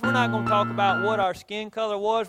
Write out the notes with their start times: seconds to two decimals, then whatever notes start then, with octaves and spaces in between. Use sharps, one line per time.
0.03 A#2 F6
0.46 E6
0.89 F6